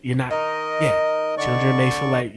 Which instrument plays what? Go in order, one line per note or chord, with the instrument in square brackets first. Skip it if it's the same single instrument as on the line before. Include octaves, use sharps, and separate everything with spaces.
[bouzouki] D#3 D#4 [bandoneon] A#4 D#5
[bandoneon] D3 D5 C#6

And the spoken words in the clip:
you're not, yeah, children may feel like